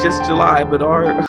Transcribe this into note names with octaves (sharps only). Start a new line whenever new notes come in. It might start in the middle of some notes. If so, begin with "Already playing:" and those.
Already playing: E1 D2 D3 C5
A5
G5
E1 D2 D3 A5
G1 G2 E3 A3
G5